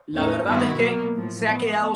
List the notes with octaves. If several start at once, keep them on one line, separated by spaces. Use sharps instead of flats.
E2 A2 A3 C#4 D#4
G2 D#3 B3 C4 E4 F#4
B2 F#3 A#3 B3
A2 F3
B3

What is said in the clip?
la verdad es que se ha quedado